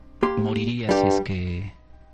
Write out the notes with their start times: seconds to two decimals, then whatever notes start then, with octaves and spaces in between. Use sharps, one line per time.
0.22 A#3 G4 C6
0.89 G2 G3 G4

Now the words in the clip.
moriría si es que